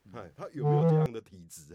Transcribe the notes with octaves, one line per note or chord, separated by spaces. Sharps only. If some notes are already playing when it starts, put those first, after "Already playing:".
D3
E3
D#3